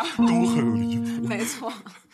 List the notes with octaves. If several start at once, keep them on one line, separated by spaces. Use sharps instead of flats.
A#3